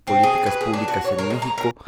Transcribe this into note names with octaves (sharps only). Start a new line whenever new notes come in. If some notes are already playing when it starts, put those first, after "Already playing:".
C4
G#4
B4
G#4
D4
F#4
C#5
A#4
G#3
A#5
A#4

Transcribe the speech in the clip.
políticas públicas en México,